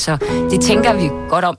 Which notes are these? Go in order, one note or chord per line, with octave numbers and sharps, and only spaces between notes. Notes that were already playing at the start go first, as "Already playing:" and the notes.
G#4
E2 B4
E2
G#4 C#5